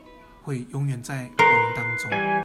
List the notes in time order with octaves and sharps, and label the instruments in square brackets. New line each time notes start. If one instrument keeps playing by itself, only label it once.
[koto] A#4 [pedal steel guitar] B4 C6
[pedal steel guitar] E3 G3 G#5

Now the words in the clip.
会永远在我们当中。